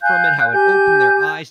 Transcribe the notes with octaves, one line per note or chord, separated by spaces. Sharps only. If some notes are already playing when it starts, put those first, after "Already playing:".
F5 G#5 F#6 G6
G4 G#5 G6